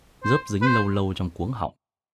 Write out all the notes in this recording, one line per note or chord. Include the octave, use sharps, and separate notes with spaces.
C5
B4
C5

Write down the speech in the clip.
dớp dính lâu lâu trong cuống họng.